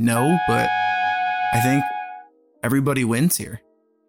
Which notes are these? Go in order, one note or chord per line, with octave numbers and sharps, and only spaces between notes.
F#5 G#5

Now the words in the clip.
No, but I think everybody wins here.